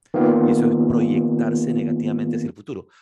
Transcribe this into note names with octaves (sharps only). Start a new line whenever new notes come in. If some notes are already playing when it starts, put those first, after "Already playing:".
D#3 A#3 B3 F4